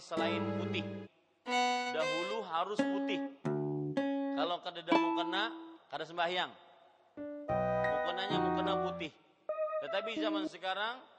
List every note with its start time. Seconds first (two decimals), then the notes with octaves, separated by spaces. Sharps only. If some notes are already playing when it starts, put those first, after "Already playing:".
0.17 G#2 G3 E4 G#4 A4 B5
1.46 B3 F#5
2.00 C5
2.79 C#4
3.45 D2
3.97 C#4
4.91 E4 A5
7.17 D4
7.49 B1 B3 B4 D#5 F#5 G5
7.84 A#6
8.30 F2 D#4 F#4
8.66 D5
9.49 D#5
9.87 E5
10.16 D#4